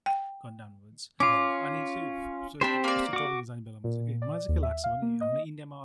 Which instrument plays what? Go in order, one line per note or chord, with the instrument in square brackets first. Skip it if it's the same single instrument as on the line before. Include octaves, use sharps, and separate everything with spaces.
[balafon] G5
[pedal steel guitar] C#4 F4 [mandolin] D6
[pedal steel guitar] C4 G4 C5 [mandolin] D4 B5
[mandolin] A#3 D5
[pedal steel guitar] F#4 D6
[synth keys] A#2
D5
D#2
E5
F5
A#3
D#5